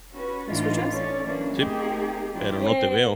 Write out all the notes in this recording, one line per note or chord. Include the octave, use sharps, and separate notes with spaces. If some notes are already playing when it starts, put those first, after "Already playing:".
C#4 F#4 B4
A2 E3 A3 D4 D#4 F4
C#4 A4 C#5 D5
E3 F#3 A#3 C#4 D4
A3 A#3 C4 D#4 G4 G#4
F3 F#3 D4 E4 F#4 G4